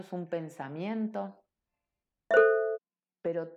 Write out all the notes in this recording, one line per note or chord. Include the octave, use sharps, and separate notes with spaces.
A4 C5 E5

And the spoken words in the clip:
es un pensamiento. Pero